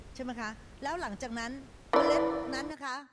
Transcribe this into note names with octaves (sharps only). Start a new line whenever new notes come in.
E3 D5